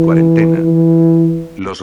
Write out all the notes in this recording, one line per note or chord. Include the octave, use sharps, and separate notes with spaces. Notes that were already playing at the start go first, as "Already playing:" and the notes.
Already playing: E3
E3